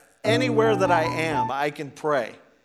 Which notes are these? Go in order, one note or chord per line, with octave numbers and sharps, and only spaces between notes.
B2 B3 D4 E5
G5
A5
B5
A5